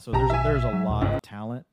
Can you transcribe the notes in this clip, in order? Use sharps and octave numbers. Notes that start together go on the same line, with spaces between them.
A#1 B2 G4 A5 A#5
E5 G#5
F#3
D#2 A#2
G1 C#2 G#2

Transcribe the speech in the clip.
So there's there's a lot of talent.